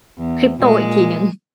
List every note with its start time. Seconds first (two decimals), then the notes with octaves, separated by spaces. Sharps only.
0.18 E2
0.61 A#2 G#3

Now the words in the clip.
คริปโตอีกทีหนึ่ง